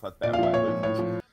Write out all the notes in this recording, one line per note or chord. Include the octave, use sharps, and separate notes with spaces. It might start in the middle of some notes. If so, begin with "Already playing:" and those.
A#2 D5
F5
F3 E5
A#2 C#5
F3
A2 C#5
F3